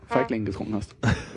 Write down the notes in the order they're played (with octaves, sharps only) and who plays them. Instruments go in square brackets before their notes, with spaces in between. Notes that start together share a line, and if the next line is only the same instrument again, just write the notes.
[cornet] A#3